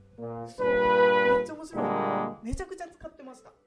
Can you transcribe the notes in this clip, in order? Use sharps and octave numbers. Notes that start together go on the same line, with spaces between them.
A#2
G2 A#2 B4
A#2 D3 G3 G#3 A#3